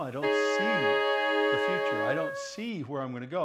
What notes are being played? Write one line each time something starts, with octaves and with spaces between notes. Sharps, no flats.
D#4 G#4 C#5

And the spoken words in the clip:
I don't see the future. I don't see where I'm going to go.